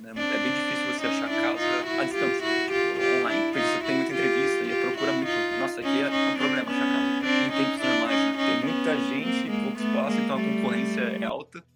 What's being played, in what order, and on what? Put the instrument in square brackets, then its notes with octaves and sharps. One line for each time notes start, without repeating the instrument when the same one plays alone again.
[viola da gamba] C4 D4
C#4 D#4
D4 E4
D#4 F4
E4 F#4
F4 G4
E4 F#4
F4 G4
F4 G4
D4 E4
D#4 F4
E4 F#4
F4 G4
F4 G4
E4 F#4
D#4 F4
C#4 D#4
C#4 D#4
C4 D4
B3 C#4
C4 D4
C#4 D#4
D4 E4
C#4 D#4
C#4 D#4
B3 C#4
A#3 C4
G#3 A#3
A3 B3
G#3 A#3
G3 A3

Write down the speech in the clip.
né? É bem difícil você achar casa à distância, tipo, online. Porque você tem muita entrevista e procura muito. Nossa, aqui é um problema achar casa, cara. Em tempos normais, né? Tem muita gente e pouco espaço, então a concorrência é alta.